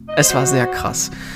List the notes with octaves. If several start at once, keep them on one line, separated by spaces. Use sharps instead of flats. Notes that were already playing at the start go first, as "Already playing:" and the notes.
D#5
C5
F#4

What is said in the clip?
Es war sehr krass.